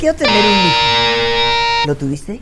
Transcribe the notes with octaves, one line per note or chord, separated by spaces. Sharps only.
A#4 D5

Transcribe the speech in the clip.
quiero tener un hijo. ¿Lo tuviste?